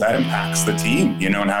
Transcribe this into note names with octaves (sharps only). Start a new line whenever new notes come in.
E2